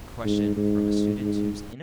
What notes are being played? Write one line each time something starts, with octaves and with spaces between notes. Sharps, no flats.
G#2
G#2
G#2